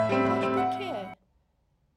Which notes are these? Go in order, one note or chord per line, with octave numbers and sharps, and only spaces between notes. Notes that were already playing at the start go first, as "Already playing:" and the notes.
Already playing: A2 E5
G3 C4
A2
G3 C4
F#5